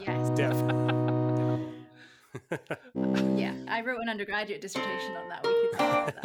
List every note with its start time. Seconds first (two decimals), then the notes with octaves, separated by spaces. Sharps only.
0.07 B2 D#4
2.95 C2
4.75 C4 A4
5.44 A#4
5.79 A#3 C4 D4 G5